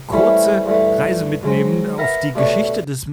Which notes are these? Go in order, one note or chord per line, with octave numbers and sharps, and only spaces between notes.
E3 G3 A3 C4 C#4 E4
G2 D3 E3 A3
F#3 G#3 C4
A#4 B4 E5 F#5 A#5
B2 D3 A3 D4 G4 C#5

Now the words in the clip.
kurze Reise mitnehmen auf die Geschichte des,